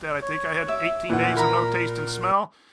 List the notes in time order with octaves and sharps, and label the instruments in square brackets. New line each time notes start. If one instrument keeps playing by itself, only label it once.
[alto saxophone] C#5
[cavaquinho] E5 D6
[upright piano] A#2 F#5 [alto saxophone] E3
[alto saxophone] A#4 [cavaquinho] A#5 B5